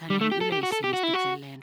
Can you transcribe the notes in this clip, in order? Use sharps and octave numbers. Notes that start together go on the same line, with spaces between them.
G3
A3
G4
A4
G4
F#4
A4
G4
F#4
E4
F#4